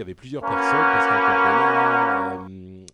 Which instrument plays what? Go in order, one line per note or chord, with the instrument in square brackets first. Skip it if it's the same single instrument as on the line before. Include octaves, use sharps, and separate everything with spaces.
[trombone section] A#3 C#4 F#4 A#4 B4